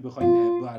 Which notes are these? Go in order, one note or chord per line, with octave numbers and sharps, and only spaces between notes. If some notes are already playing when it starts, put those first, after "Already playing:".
F4